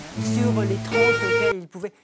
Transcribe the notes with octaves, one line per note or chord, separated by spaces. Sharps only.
A2
A#4